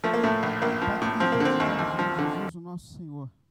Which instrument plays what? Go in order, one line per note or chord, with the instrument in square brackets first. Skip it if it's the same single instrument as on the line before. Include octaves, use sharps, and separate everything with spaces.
[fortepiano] F3 A3
A#3
A2 A3
A#1
A#1 A#3
F3
A2
F3 C4
A#3
D3 C4
D#2
D#2
F3
D3